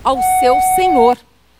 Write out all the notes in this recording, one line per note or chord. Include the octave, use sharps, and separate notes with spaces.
F#5